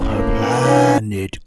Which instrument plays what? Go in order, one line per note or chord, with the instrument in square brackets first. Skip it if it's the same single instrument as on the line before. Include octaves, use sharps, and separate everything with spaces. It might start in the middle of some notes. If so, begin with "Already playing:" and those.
Already playing: [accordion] A2 [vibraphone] C#4
[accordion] A#3
E3
[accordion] C#4 [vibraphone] D4